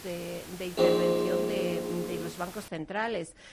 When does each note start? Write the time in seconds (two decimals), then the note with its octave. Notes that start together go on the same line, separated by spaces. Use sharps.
0.78 A#1 G#2 C4